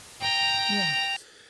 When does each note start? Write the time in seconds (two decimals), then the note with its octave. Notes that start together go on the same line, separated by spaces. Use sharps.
0.20 G5 A#5